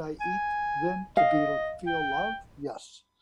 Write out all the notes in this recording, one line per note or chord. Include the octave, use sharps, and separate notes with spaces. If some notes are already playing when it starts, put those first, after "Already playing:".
G#5
D#5 F5
G5